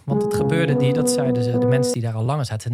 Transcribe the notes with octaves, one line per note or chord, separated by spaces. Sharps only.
G#3
C#3
B3
B3
B3
B3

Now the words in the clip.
Want het gebeurde, die, dat zeiden ze, de mensen die daar al langer zaten.